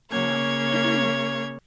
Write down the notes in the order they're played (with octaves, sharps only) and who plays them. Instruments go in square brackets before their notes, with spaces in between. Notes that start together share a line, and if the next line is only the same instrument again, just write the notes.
[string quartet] C#3 A#3 C#5 G#6